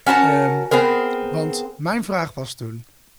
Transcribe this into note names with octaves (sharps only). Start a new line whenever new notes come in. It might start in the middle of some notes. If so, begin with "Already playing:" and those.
C#4 F#4 A#4 A5
B3 C4 G#4 A#4